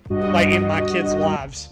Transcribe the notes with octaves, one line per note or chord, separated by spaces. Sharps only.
G2 F#4 D#5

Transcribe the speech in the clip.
like in my kids' lives.